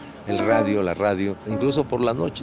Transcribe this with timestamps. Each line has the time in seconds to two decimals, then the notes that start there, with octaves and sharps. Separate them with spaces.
0.29 F4
0.39 E4
0.50 D4
0.59 C#4
1.51 C#4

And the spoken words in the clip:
el radio, la radio, incluso por la noche.